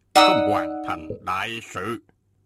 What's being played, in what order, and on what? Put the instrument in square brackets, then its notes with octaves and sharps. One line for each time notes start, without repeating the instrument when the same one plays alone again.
[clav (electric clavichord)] D#4 D5 [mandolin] F#5 D#6 E6